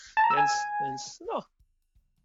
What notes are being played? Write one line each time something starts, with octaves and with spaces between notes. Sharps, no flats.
A5
A#5
E6
G#5